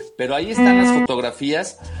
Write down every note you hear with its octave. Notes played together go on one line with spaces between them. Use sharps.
B3